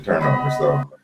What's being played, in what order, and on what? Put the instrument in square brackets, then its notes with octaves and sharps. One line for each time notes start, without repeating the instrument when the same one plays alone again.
[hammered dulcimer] B3 D#5 B5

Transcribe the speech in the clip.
turnovers. So